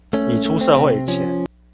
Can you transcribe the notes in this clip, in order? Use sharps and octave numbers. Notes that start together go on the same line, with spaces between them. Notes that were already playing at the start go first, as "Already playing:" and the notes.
A3 C#4
A3
C4
C3
F3 C#4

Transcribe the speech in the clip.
你出社会以前，